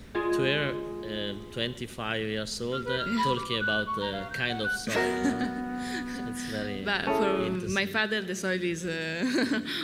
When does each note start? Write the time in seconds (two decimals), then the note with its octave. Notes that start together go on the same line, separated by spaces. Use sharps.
0.15 G#3 F4
2.72 F6
2.85 B4
2.98 F6
3.18 B5
3.36 D6
3.60 F#6
3.86 C#6
4.01 A#5
4.12 F5
4.30 G6
4.48 F#5
4.63 F#6
4.95 F#3 B3 A#4 E5
7.07 C#4 E4 G#4 A4 A5